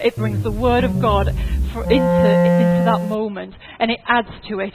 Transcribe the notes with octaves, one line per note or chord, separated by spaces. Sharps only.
A#2
G#2
F1
E2
F#3
C3
D2
G#1
C2
F3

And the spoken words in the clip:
It brings the word of God into, into that moment and it adds to it.